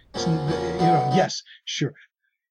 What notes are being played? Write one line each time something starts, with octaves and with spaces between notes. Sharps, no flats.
E2 C#3 F3 A#3 C#4
E2 C#3 F3 A#3 C#4
D3 F#3 B3 D#4
F#3 B3 D#4